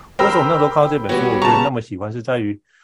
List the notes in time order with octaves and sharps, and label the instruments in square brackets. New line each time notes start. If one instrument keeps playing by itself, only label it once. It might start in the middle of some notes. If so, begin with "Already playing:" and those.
[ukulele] A#4 C5 [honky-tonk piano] G5 B5 E6
[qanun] G3 B3 [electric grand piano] F#4 C#5
[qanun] C#3 [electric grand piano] A5 C#6 [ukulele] A#5